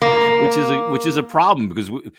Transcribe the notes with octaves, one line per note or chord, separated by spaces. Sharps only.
A#3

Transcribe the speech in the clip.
which is a which is a problem because we,